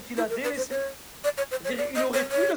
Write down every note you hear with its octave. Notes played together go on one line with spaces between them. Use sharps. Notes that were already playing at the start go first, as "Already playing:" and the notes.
E4
A#4
B4
C5
C#5
D5
C#5
C5
C#5
D5
D#5
C#5
C#5